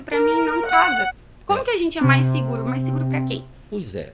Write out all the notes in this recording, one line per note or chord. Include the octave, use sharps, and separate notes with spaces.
A#4
F#5
C3 C4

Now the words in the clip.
para mim não casa. Como é. que a gente é mais seguro? Mais seguro para quem? Pois é.